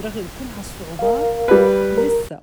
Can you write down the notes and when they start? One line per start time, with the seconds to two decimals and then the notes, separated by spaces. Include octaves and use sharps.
0.99 A#4 F5
1.48 G3 B4
1.98 A#4